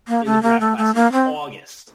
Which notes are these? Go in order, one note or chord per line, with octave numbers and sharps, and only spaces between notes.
A#3
A3
A#3
A3
A3
A#3
C4